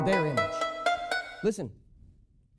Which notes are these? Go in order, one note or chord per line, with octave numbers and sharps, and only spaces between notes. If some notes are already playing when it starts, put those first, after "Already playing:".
Already playing: C3 D#3 B3
B4
E5
E5
F5
F#5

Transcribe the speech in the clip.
their image. Listen,